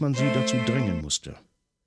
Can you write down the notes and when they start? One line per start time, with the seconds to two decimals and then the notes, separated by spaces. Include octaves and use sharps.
0.13 A3 C5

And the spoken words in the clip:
man sie dazu drängen musste.